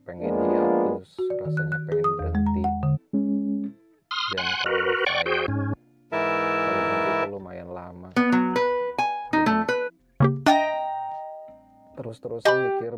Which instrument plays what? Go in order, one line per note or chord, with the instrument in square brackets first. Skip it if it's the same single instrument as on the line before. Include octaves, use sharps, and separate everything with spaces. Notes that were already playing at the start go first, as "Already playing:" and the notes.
[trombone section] F3 G#3 A#3 B3 D4 F4
[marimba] F#4
D5
D#3
F#6
F#6
G#4
D#6
E2
G#3
A#5
F#5
D3
[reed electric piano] G#3 C#4
[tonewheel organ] C6 D#6 F6
F#5 G#5 C6 F#6
F#4 A#4 B4
D5 F#5 G5 C#6
F#4 G#4 C5 G5
G#2 C#4
[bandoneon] G#2 E3 E4 A#4 E5 A5
[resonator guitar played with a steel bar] B3
F#3
B4
G#5
D#4
A3
B4
[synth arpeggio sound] C#3 A#3 G4
[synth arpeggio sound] D4 A6 [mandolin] D#5 G5 A#5
[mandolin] G4 [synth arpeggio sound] D#5 G#5 B5